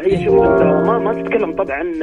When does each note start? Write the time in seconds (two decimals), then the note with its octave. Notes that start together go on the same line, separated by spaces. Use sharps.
0.11 F3 F4
0.28 C#4 G4 A#4
0.38 F5
0.45 C#4 C#5 E5
0.62 F3
0.79 F3
0.96 C#4
1.12 C#4
1.29 F3
1.46 F3